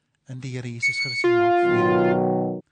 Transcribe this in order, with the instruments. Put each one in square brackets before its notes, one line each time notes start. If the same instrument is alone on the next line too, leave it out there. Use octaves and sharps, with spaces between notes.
[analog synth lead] C#7
F4
[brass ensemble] B2 D#3 F#3